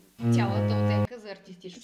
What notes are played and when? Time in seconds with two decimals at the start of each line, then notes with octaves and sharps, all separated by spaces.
0.20 A#2
0.52 G#2